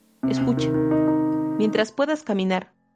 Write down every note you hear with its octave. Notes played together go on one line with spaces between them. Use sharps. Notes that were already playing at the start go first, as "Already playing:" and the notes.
C3
C3
D#3
D#3
D#4
D#4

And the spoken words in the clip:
escucha, mientras puedas caminar,